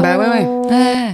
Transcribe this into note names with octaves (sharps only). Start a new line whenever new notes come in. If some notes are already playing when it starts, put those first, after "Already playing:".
Already playing: C4
B3